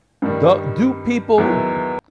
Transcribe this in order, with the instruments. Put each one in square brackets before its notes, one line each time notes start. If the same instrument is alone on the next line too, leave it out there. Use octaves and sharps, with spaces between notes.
[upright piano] G2 D#3 G3
E2 D#3 F#3 B3 E4